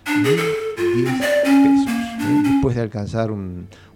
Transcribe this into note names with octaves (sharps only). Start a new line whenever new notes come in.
D4
G#4
A4
F4
C4
D5
C#4
A#3
D4
C#4